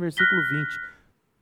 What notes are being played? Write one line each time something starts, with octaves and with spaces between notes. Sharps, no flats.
F6 F#6 A#6 B6 G7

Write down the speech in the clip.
versículo 20: